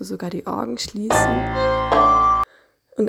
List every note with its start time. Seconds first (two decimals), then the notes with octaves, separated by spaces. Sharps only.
1.10 A1 F3 F#3 D#4 A6
1.54 C5 C6
1.92 D3 A3 C#5 D6